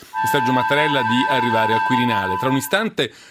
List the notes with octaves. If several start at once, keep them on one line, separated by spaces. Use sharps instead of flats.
A5 B5 G6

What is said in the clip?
Sergio Mattarella di arrivare al Quirinale. Tra un istante,